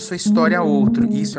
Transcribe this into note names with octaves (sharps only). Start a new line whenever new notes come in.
G#3
A#3
G#3
A#3
G#3
G#3
A#3
A#3
G#3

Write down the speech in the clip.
sua história a outro, e isso